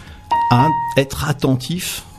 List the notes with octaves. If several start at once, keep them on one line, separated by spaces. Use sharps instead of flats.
A#5
A#5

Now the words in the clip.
à être attentif